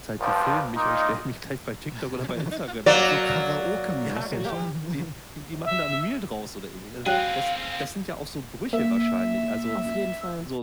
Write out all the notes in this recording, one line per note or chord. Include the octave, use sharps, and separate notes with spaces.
A#1 G2 F3
A#2 D#4
F#3 A#3 D5
E5
F#3 C4 D4 G#4 F5 G5 F#6
A#3 E5